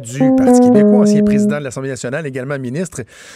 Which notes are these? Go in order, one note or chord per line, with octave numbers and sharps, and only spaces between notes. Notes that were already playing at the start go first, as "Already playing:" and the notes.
C4
B3
G#3